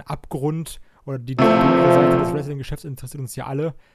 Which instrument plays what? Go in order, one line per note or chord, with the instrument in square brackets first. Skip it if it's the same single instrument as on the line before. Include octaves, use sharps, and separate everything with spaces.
[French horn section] E2 F3 [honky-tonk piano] C3 A3